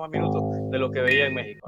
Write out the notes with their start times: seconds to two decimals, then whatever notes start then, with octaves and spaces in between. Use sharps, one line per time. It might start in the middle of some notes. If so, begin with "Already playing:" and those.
0.14 G#1
1.08 A#6 D#7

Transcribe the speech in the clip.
más minutos de lo que veía en México.